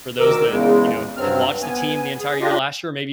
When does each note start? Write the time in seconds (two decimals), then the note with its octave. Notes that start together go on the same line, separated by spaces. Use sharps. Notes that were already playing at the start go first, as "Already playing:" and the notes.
0.19 D2 D#3 A#4 D6 E6
0.48 E2 C#3 G#3
1.16 G2 F#3 C4 F6
1.62 B3 G#5
2.20 G#4
2.41 D4 F4 G4 D#5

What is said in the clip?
For those that you know had watched the team the entire year last year, maybe